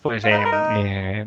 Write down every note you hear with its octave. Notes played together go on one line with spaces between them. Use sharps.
F4
D#4
B4
A#4
D#4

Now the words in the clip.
pues, eh, eh,